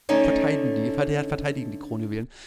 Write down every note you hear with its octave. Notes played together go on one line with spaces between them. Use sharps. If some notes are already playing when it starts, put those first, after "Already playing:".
D3 A3 C#4 D#4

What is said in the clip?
verteidigen die, verte- verteidigen die Kronjuwelen.